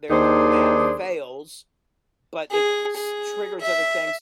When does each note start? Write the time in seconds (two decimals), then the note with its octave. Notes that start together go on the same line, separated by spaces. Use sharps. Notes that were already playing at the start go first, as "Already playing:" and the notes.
0.10 D#2 D#3 D4 G#4 C5
2.51 G#4
2.97 G#4
3.61 E5